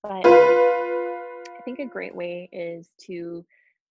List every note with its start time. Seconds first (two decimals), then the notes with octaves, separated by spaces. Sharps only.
0.24 F4 B4